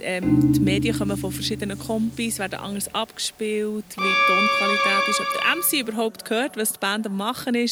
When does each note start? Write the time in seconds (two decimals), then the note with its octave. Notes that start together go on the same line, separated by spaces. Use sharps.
0.22 D#2 C3 A3 C4 D4 D#4
3.99 C#5 D6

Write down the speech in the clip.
Ähm, die Medien kommen von verschiedenen Kompis, werden anders abgespielt, wie die Tonqualität ist, ob der MC überhaupt hört, was die Band am machen ist.